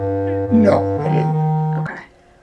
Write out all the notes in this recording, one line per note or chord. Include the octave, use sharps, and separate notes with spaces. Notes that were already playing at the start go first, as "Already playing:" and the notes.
Already playing: G2
G2
D3
D#3
D#3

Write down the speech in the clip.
No, I didn't. Okay.